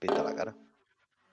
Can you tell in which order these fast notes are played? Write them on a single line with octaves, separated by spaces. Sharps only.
C#3 G#3 A3